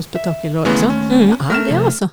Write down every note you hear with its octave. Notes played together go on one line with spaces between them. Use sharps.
E5
D#2 C#3 E3 A3 B3 C6
C#4
A3 A#4 F6 E7
C3 F3